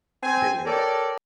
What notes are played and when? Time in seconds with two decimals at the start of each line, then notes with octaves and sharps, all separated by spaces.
0.23 C4 G#5
0.65 G4 A4 A#4 C#5 D5